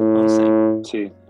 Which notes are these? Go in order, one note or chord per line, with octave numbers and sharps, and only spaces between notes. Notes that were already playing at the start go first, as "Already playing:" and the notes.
Already playing: A2